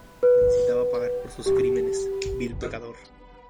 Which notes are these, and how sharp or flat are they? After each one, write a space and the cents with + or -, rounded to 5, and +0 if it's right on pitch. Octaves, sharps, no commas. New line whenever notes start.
B4 -5
G4 -10